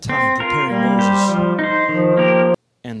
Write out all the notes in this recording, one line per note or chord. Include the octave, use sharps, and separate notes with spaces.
C4
F4 A#4
G3 A#3
G4 C5
F3
D#4 C5
D#3 F3
A#3 G4 A#4